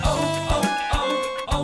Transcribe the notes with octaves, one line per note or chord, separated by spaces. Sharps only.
E4
G#5
C5 C#6